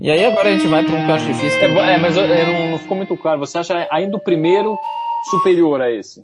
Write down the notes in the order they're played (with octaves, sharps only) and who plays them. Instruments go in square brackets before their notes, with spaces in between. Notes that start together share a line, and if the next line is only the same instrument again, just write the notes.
[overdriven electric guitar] E5
D#4
D#3
A#2
C5
D#3
F#2
D#3
F4
[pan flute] D5
D5
A5
A#5
C#6